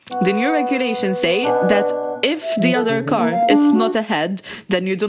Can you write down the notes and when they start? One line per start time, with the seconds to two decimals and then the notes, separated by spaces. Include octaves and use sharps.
0.11 B3 F#4
1.43 B2 D4 G#5
2.43 E5
2.59 F3
2.74 A4
2.89 C#3
3.04 D3
3.16 A#3
3.31 F5
3.49 D4
3.74 F#4